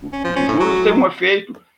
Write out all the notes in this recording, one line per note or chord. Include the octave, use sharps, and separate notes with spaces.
C#4
F3
C#4
A2
F#3